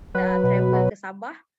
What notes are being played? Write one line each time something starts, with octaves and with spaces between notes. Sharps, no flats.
F#3 B4
B2
F#3